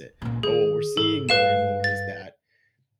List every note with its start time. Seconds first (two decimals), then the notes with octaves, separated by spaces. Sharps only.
0.22 C#2 A#2
0.43 D#3 G#4
0.97 G#2 A4
1.29 G2 B4 F5 E7
1.84 A6